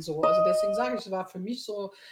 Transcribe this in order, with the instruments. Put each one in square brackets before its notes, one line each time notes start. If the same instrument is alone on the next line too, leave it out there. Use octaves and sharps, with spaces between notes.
[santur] D#5